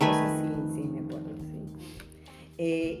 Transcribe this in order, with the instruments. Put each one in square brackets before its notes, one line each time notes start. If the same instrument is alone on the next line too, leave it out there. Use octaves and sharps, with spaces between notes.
[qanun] D#3 A3 B4 G#5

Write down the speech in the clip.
cosas sí, sí me acuerdo. Eh,